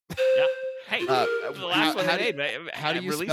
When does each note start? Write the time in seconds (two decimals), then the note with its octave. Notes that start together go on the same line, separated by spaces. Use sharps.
0.18 C5
1.00 F4
1.08 G4
1.15 G#4
1.22 A#4
1.74 D#4
1.98 C#5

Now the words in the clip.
Yeah. Hey, uh the last how, one how they do, made, ma- how do you released